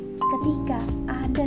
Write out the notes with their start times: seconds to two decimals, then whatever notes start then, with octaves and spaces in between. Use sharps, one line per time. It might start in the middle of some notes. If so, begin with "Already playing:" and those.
0.21 C6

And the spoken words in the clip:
ketika ada